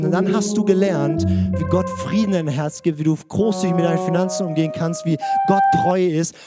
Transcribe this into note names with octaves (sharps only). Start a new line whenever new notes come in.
F#3
G#3
E4
F#2
C5
F#3
D#5
G5